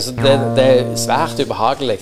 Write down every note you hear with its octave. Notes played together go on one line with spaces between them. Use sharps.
A#2